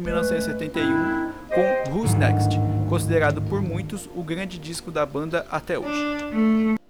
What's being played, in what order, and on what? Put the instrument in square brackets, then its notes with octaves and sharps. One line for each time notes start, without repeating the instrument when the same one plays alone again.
[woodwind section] G#3 A3 B4
F#2 G#3 C4 D4 E4
G4 C5 D#5 G5
[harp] A1 D2 G#2 D#3 F#3 G3
[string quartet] D4
A3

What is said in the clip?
1971 com Who's Next, considerado por muitos o grande disco da banda até hoje.